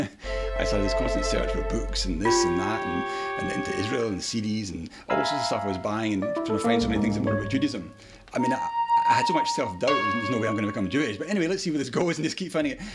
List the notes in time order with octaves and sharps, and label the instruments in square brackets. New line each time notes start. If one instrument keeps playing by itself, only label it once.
[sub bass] F#1 [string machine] A4 [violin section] C5 E5
[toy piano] F4 [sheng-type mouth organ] G4 C#5
[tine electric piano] E5 F5 G#5 A#5 B5 E6
D5
E4
A4
A#3
C2
G#2
C#5
[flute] A#5
[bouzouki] C#5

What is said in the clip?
I started this constant search for books and this and that, and, and into Israel and the CDs and all sorts of stuff I was buying and trying to find so many things that more about Judaism. I mean, I, I had so much self doubt. There's, there's, no way I'm going to become Jewish. But anyway, let's see where this goes and just keep finding it.